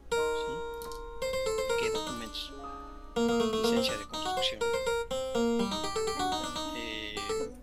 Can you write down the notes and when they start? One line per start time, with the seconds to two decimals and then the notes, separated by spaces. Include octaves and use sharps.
0.12 A#4
1.22 C5
1.33 C5
1.46 A4
1.58 C5
1.70 A#4
1.83 A4
1.95 D#4
2.07 D4
3.16 A#3
3.29 A#3
3.40 A3
3.53 A3
3.64 A#3
3.77 C4
3.89 D4
4.14 D#4
4.26 F#4
4.37 C5
4.61 A#4
4.74 C5
4.87 A#4
5.11 C4
5.35 A#3
5.60 G3
5.72 D#4
5.84 G4
5.96 A4
6.07 G4
6.20 F#4
6.32 D#4
6.44 D4
6.56 D#4
7.17 G4
7.29 A4